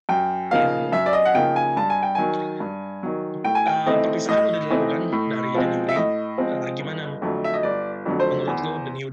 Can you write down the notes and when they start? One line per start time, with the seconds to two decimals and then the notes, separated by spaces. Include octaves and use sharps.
0.09 F#2 G5
0.51 C#3 F3 A#3 D#4 F5
0.92 F#2 E5
1.06 D5
1.13 D#5
1.25 F#5
1.34 C#3 F3 A#3 D#4 G5
1.56 G#5
1.77 G2 A5
1.90 G#5
2.03 G5
2.15 D#3 F#3 G#5
2.60 G2
3.03 D#3 F#3
3.44 A2 G5
3.55 G#5
3.67 G5
3.86 E3 A3 C4 D#4 D#5
4.29 A2 D#5
4.70 E3 A3 C4 D#4
5.12 A2
5.55 F3 G#3 C4
5.89 E5
5.96 A2 D#5
6.38 F3 G#3 C4
6.80 G1
7.22 F2 D3 F#3 A3
7.44 E5
7.54 D#5
7.63 G1 D5
8.06 F2 D3 F#3 A3
8.20 C5
8.47 E2